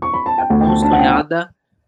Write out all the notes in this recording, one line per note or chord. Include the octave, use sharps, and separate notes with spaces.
C#6
B5
A5
G5
D2 F#5
G5
A5
D4 A5
F#5
G5